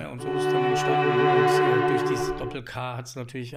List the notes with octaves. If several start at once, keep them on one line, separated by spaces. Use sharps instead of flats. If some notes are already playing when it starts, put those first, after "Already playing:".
D3 F#4